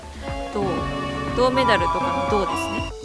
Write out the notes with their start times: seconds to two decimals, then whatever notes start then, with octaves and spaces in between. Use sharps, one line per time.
0.20 C#4 F5
0.62 B1 C#3 F#4 D5
1.54 G#5 B5 D6 F6
2.01 C4 C#5 F5
2.49 E4 B5 C6 F7